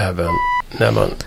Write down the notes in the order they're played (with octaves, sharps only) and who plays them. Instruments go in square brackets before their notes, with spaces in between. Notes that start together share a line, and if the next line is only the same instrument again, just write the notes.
[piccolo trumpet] B5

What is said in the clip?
även när man